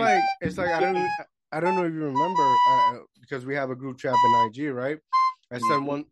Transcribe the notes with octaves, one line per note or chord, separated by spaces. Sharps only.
F#5
G5
G#5
G5
G#5
A5
B5
A#5
B5
B5
C6
C6